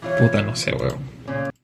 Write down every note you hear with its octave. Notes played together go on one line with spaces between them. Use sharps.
E3 F4 C#5
A#2 C#3 C#4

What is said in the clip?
Puta, no sé, weón.